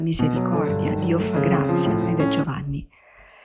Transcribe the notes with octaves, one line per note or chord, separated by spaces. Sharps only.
B2
F#3
D3
G2
D#3
F#3
A3
C#3
C4
F3
A2
A2
C#4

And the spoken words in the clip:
misericordia, Dio fa grazia ed è Giovanni.